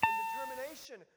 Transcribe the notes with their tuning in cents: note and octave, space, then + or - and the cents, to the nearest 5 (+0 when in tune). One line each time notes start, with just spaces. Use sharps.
A5 +40